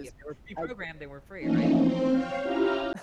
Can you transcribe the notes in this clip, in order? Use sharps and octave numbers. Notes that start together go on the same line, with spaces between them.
E3 F3 A3 A#3 C#4 D#4
C4 C5
C#5 F5 G5
C#4 E4 F4 G4 A#5 F6